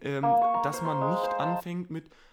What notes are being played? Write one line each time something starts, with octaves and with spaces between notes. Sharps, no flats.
A#3
C#6
A#5
C5
C6
G#3
C5
A5